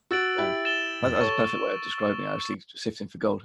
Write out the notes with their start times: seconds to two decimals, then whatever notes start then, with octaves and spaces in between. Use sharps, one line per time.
0.11 F#4 E6 A6 D7 F#7
0.38 E4 G4
0.65 A6 E7 G7
1.20 A4 C#5 C#6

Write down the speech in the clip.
yeah, that's, that's a perfect way of describing it. Actually, sifting for gold.